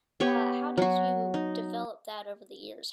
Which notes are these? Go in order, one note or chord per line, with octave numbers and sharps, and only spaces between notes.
B3 G4 C#5
F#3 F#4
D#4